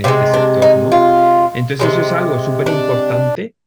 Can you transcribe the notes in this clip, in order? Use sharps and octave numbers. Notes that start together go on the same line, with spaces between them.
C3 F3 G#3 C4
D4
D#4
F4
C3 F3 G#3
D4